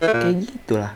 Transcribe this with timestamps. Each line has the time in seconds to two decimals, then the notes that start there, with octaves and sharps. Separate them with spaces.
0.02 E3
0.07 A3
0.13 A#2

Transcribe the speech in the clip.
Kayak gitulah.